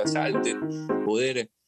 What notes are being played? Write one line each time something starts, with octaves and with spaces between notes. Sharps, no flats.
D#3
G#3 C4 D#4 F#4
D#3
G#3 C4 D#4 F#4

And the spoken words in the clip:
asalten, poder